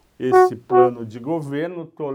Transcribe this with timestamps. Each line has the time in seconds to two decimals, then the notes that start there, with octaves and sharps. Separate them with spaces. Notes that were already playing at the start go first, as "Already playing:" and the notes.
0.32 F#4
0.72 F#4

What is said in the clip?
esse plano de governo,